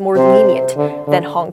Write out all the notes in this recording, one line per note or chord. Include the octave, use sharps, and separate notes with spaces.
C3 C5
D3
D3